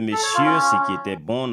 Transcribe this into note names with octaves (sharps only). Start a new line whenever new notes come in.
A4
C#5
F4
C#4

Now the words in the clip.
messieurs, ce qui était bon